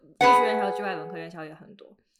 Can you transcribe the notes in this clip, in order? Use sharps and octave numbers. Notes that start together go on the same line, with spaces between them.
G#4 B4 F#5